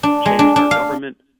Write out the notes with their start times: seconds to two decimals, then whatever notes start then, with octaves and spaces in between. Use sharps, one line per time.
0.03 D4
0.26 G#3
0.39 D4
0.56 D4
0.71 F5